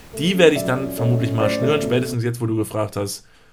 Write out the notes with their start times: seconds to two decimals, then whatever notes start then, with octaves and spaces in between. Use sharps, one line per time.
0.13 A3
0.34 C#4
0.55 F#3 D5 E5
0.77 C#4
0.98 A3 C#5 D#5
1.19 C#4
1.40 A2 C5 D5
1.62 A3
1.82 B2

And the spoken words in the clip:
Die werde ich dann vermutlich mal schnüren, spätestens jetzt, wo du gefragt hast,